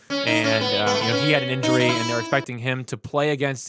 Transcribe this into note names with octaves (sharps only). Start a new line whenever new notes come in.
C#4
D#4
C#4
B3
B3
A3
B3
C#4
D#4
D#4
E4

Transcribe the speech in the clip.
And um, you know he had an injury, and they're expecting him to play against